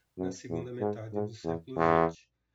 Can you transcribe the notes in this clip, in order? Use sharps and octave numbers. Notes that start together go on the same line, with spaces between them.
F#2
E2
G#2
G#2
E2
E2